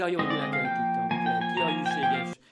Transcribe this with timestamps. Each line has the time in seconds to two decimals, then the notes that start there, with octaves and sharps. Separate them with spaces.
0.19 D3 G#3 C4 D#5
0.30 D5
0.42 D#5
0.53 F5
0.64 F3 A#3 G5
1.11 F3 A#3 G#5
1.26 G5
1.41 G#5
1.57 F3 A#3 A#5
1.68 G#5
1.86 G5
1.91 G#5
2.03 F3 A#3 G5
2.14 F5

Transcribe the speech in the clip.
a jó itt, a, ki a hűséges